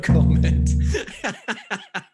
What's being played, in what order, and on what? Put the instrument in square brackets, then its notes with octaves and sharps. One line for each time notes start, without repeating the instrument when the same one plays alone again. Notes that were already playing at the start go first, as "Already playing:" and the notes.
[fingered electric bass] D2 C3 F3 A#3